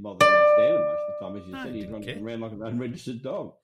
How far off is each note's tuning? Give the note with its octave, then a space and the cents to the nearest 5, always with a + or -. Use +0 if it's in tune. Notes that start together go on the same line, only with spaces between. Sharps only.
D5 +20